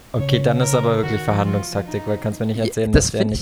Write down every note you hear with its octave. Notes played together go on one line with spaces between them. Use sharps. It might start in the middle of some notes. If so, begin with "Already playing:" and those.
C#3 C#5
A#4
D#3 F#4
F3
F4
D#4